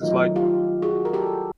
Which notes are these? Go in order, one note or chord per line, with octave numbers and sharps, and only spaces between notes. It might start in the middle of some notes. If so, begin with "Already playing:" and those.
Already playing: D#3 F#3 A3 D#4 F4
F4 G4
F#4 G#4
A#4
G4 A4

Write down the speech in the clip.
is like